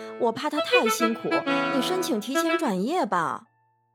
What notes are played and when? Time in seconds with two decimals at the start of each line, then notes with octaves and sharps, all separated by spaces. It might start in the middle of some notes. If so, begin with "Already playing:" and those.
Already playing: A2 A3
0.57 E5
0.71 B4
0.86 A4
1.00 E4
1.31 E4
1.45 C#3 E3 B3 C#4
2.34 E4
2.49 E4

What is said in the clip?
我怕她太辛苦，你申请提前转业吧。